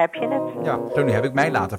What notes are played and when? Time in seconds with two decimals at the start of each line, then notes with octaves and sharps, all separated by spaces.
0.16 B2 D#3 D#4 C5 D#5
0.53 A#2 C#3 A#3 B3
0.90 F#4 A#4 B4 C#5 D#5
1.35 C#3 F#3 A3 F#4 G4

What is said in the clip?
heb je het. Ja, nu heb ik mij laten